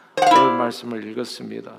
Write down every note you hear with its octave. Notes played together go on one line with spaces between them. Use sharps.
E4 C5 D5 F5 F#5